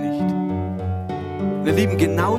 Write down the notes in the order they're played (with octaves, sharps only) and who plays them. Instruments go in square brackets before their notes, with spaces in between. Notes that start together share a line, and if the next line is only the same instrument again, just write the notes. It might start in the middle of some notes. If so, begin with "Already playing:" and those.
Already playing: [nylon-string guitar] D3 D4
F#3
F#2
F#2
D3 F#4
G3
G2 G4
G2
A4